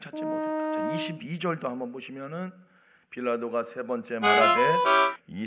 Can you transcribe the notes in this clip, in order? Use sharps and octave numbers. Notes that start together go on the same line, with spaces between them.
D#4
G#3 G#4 F#5
F4 E5
B4
C#4 E4 G4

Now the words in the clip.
찾지 못했다. 자, 22절도 한번 보시면은 빌라도가 세 번째 말하되 이